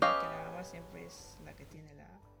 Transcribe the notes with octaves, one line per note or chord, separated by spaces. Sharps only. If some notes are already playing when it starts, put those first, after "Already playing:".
B3 C#4 G4 D#5 F5